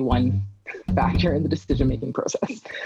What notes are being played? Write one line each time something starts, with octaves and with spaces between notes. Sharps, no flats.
G2
F#2
F2
F2
F#2
B2
A#2
A2